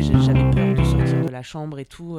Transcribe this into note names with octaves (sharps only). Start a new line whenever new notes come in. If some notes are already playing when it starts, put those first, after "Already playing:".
Already playing: D2
C3
C2 C4
C3 G3
C2 E3
C3